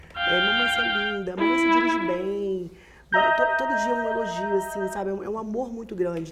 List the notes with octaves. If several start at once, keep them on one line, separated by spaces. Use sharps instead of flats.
F5 G5
E4
D#5 E5 A#5 G6